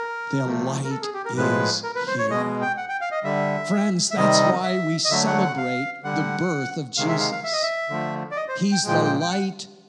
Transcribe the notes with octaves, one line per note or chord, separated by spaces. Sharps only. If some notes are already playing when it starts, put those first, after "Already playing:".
Already playing: A#4
C3 F3 A3
A#4
A4
G#4
G4
A#4
A2 F3 G#3 B4
A#4
B4
C5
C#5
B2 G#3 D#5
G5
F#5
G5
F5
D#5
D3 G3 E5
E5
C3 D#3 G3 D#5
E5
D#5
D3 F#3 A3 E5
F#5
F#5
F5
D3 G3 F#5
C3 D#3 G#3 F5
E5
F5
F5
E5
D#5
E5
D3 F3 A3
D5
D#5
C5
G5
A#2 F3 G#3 G5
G5
G5
F#5